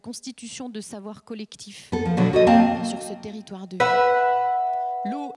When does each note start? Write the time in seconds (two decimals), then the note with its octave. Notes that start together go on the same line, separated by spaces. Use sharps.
1.92 B3 A4
2.05 F3
2.17 B2 D3 F#3
2.33 F#4 A4 D#5
2.47 A#3 C4 F5 A5
3.80 B4 E5 F#5